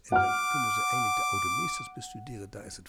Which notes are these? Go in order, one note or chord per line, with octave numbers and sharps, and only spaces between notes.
F#5 D6 F6